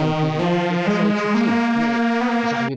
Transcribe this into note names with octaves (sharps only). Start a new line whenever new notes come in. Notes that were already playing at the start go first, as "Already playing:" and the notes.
Already playing: D#3
F3
G#3
A#3
B3
A#3